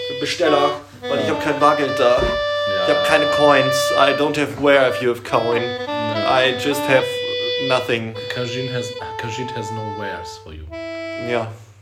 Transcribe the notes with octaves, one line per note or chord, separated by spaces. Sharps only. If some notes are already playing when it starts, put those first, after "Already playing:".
Already playing: B4
F#4
B3
D4
D5
D5
D5
D5
B4
D5
E4
D4
B3
B3
D4
E4
B3
D4
B4
B4
B4
A4
E4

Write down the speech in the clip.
Besteller, weil ich habe kein Bargeld da. Ja. Ich habe keine Coins. I don't have where if you have coin. No. I just have nothing. Kajit has, Kajit has no wares for you. Ja.